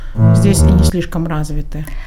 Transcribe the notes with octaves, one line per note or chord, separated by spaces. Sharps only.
A2 E3
D#2